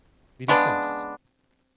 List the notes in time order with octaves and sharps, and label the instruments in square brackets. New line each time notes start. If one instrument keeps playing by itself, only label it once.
[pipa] C#3 G#3 B3 D4